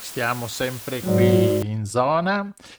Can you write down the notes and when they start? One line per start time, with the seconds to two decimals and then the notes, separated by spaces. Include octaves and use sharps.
1.04 G#2 F#3 F#4 D5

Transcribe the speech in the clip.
Stiamo sempre qui in zona